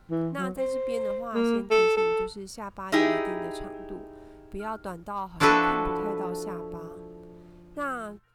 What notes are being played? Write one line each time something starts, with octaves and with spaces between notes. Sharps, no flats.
E3
F#3
C5
A#3
A4
A4
D#4 E4 G4 G#4
F3 D4 E4 F#4 A4 B4